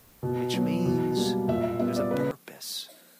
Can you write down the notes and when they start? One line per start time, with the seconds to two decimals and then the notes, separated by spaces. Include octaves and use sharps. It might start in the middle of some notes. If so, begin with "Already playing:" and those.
0.23 B2
0.54 F#3 B3
0.86 B2
1.16 G3 A#3
1.48 A#2 E5
1.63 E5
1.79 G3 B3 E5
1.96 D5
2.11 C#3 B4